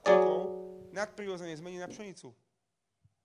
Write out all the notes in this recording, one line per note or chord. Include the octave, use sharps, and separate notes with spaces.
F#3 G#4 D5